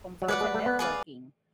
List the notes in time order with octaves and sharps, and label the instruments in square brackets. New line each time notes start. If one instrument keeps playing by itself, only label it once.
[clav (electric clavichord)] F#3
[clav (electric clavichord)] G#3 [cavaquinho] B4 D5 F#5
[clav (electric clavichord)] G#3
A3
B3
[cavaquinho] G#4 B4 D5 F5